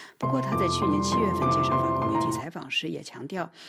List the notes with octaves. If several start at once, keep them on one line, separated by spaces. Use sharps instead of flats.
C3 C6
F2 D6
G3 C6
F2 C6
C3 D6
C3 C6
A2 C6
A#5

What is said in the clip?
不过，他在去年七月份接受法。国媒体采访时也强调，